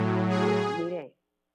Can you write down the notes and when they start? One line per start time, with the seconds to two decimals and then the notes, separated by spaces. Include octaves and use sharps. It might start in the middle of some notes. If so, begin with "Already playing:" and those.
Already playing: A2 F#3
0.29 G#4